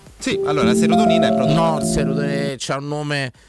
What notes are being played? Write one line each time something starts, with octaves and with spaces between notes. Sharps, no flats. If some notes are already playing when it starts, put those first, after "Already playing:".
G4
F3 A3 E4
F5
E5
C#5
E3 A3 D4 F4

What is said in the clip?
sì, allora la serotonina è prodotta. No, il serotonina c'ha un nome